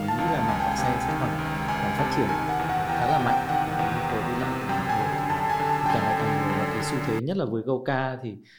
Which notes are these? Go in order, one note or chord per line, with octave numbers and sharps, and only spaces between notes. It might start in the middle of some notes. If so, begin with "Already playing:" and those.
Already playing: D#3 F5
A5
C#2
A5
C#2 G#5
G5
G#5
C3
D#3
C#2
C#2 G#5
C3 A5
D#3 G#5
F#5
E2
F#5
E2 G5
F#5
G5
C3
G5
D#3 F#5
E2
E2
C3
F#2 G5
G#5
D3
F#2 A5
G#5
D3
A5
G5
F#2 G#5
D3
F#2
D3